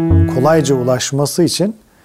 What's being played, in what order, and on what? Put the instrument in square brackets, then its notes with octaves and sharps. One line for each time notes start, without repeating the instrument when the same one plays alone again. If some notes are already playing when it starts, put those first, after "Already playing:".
Already playing: [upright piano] E3
[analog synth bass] F#2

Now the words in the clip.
kolayca ulaşması için